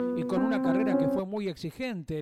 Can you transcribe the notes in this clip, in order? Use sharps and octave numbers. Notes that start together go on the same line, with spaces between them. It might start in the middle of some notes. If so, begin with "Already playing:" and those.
Already playing: B3
C4
C4
C#4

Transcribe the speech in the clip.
Y con una carrera que fue muy exigente.